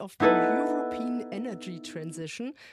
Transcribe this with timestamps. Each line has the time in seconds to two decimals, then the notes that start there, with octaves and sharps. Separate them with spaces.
0.20 B3 D#4 E4 A4 B4